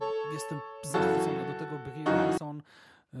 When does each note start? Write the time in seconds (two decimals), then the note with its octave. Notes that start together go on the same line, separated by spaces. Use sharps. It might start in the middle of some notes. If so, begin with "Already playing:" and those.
Already playing: A4 C#5
0.94 F#2 C#3 E3 F#4 A4
2.06 F#2 C#3 E3 D#4 F#4